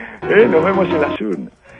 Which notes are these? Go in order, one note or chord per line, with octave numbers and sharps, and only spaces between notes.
D#2 F#4
C#3 F#3
F#2
F3
F#2 D#4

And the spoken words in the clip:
Eh, Nos vemos en las urnas.